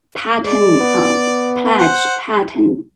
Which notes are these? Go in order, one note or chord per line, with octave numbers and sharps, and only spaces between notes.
G#3 D5
B3
C5 F#5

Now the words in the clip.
patent um, pledge, patent